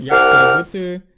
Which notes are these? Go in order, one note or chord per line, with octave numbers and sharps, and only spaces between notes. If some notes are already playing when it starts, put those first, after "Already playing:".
C2 A#4 F#5 D6 F6